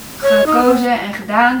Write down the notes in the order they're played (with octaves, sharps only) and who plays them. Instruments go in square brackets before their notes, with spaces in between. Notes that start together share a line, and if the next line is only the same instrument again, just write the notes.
[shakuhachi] C#5
D#4
B3